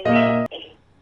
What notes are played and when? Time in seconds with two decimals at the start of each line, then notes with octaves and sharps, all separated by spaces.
0.05 A#2 A#3 D#5
0.16 E5
0.26 D#5